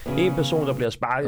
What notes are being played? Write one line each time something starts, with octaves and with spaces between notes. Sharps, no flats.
C#3 F#3 B3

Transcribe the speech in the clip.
En person, der bliver sparket.